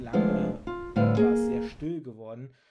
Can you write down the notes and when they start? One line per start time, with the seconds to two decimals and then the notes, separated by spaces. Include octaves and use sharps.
0.13 F3 G#3 A3 B3 D4 F4
0.67 F4
0.96 A2 D3 G3 B3 C5 F5
1.17 A#3 G#4